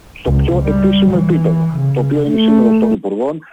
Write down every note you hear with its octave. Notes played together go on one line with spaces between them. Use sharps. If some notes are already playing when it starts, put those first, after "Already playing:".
C#2
G3
E3
C#3
A3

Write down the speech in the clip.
στο πιο επίσημο επίπεδο, το οποίο είναι η Σύνοδος των Υπουργών,